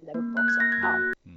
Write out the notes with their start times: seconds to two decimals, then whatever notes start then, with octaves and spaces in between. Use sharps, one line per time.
0.14 A#3
0.37 A#3 F#6
0.48 G#6
0.60 A#3 A#6
0.72 G#6
0.83 F#4 F#6